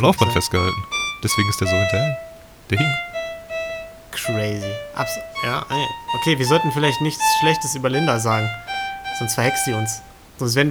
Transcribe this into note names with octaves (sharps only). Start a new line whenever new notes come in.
A#5
C#6
D6
C#6
E5
F5
E5
E5
E5
D5
E5
C#6
A#5
A#5
A5
A#5
A5
G5
F5
G5
G5
G5